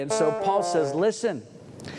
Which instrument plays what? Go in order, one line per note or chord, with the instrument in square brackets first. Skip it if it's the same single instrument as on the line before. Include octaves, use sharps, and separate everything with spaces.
[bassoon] A3
G3
F3
C#3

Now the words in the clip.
And so Paul says, Listen,